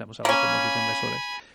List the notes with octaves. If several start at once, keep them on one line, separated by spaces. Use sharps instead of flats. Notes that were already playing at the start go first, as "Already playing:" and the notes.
A#3 C#4 G#5 B5